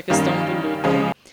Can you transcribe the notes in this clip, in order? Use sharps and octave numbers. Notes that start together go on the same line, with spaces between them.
G2 D#3 G3 A#3 C#4
C#3 F3 G#3 C#4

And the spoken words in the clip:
a questão do luto.